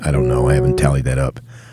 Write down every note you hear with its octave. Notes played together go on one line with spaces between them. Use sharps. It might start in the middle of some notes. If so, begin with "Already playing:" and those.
F#3